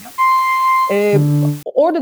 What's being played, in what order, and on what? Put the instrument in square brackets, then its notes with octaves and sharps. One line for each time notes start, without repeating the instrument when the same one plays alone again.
[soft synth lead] C6
D3